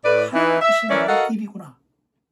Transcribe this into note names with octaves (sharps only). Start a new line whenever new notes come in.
A2 B4 D5
E3 D#4
E5
E3 C#4 A#4 D5 E5
F#4 A4 A#4 D#5 F5 F#5